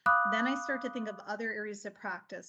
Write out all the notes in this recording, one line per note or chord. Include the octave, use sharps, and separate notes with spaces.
F5 B5 D6 D#6 F#6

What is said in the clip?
Then I start to think of other areas of practice.